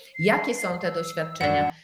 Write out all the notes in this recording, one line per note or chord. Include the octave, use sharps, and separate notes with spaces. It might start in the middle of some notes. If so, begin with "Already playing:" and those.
C7
E6
F#2 D4 F#5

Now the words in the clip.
jakie są te doświadczenia.